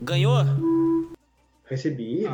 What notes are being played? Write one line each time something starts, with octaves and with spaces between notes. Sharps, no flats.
C#3
E4